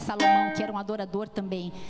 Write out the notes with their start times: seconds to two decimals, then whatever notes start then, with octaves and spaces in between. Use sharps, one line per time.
0.20 D#4 G5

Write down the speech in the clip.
Salomão, que era um adorador também.